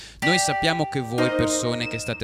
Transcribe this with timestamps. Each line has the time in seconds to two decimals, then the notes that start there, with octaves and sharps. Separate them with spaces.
0.22 G4 D5
1.18 A#3 D#4 C5 D#5
1.82 E7